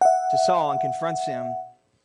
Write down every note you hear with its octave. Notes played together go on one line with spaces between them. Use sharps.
E5 F#5